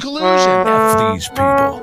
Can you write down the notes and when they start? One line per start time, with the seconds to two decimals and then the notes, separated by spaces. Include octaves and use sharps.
0.22 F#3
0.65 A3
1.38 C#4